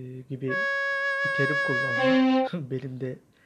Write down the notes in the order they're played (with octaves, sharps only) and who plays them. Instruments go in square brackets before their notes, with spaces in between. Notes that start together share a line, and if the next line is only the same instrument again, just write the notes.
[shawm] C#5
[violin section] C4